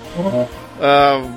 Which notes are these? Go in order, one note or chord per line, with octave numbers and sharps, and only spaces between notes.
F3
G3
B2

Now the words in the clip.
Э,